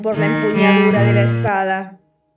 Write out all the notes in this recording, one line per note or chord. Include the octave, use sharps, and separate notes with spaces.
D#3
G3
A#2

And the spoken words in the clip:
por la empuñadura de la espada.